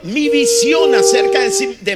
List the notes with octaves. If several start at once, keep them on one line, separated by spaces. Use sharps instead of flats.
A#4
G4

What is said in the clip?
mi visión acerca de,